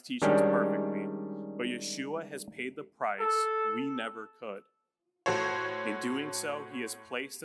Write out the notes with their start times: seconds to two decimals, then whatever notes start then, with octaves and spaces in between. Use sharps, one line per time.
0.22 D#3 G3 G#3 C#4 D4 G4
3.20 A4
5.26 A2 F#4 A4 C5 C#5